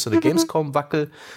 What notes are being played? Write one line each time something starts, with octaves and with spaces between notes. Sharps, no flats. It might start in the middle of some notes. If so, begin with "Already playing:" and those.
E4
D#4
E4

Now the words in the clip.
so eine Gamescom wackel,